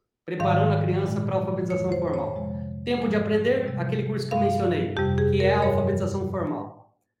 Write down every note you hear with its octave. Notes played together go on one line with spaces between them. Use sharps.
G#2 D#3 G3 F5
A#2 G#3
F2 D#3 G#3 C#5
C5
C#5
F2 C3 F3 G#3
G#2 F3 G#3
C3 G3
G2 G3 F5
F2 C3 G3 G4
G#4
A#4
G2 G3 C#5
G3